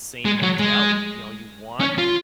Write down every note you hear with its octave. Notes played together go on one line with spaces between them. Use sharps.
G#3
F#3
G#3
C#4
F4